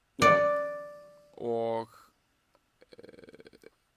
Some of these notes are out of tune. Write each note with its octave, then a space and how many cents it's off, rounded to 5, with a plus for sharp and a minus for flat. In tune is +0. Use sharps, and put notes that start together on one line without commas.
D5 +0 F#5 +0